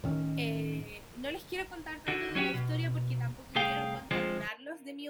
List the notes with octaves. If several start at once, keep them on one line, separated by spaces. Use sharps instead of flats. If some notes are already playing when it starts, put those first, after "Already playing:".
A2 D#3 C#4
D3 F#4
F#3 C#4 F#4 G4
B2
C2 A3 G#4 F5 G5
D3 F3 G#3 C4